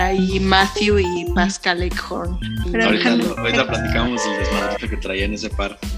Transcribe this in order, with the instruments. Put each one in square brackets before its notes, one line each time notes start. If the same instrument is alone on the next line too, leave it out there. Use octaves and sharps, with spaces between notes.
[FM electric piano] G5
F#3
B1
C2
C6
G#4
E2
A5
F4
G3
[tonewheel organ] A2 G6
F3
A#2 C#5 G5 C6 D#6
D2 A#2 E4 F5 G5 G#5
A4 B4 C5 D5 A5 A#5
B4 C5 D#5 F5 F#5 A5